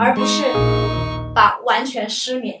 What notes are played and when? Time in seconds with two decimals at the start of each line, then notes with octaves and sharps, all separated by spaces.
0.17 G#3 D#4 C#6
0.55 A#1 G#4 F5 D#6
0.97 D#2